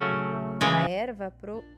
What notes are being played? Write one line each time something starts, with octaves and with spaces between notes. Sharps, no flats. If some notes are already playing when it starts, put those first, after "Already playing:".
Already playing: C#3 F#3 A3 C#4
C#3 E3 G#3